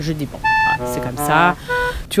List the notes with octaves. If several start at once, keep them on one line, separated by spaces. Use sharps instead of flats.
A5
B2
D3
B4